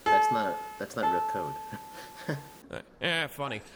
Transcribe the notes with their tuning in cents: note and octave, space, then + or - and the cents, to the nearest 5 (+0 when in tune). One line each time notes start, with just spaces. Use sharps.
A4 -40
A4 -15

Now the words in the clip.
That's not that's not real code. Uh, eh, funny.